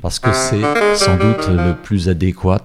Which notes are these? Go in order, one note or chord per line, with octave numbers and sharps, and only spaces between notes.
C3
D3
A#3
G#3
G3
G3
D#3
F3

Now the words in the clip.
parce que c'est sans doute le plus adéquat.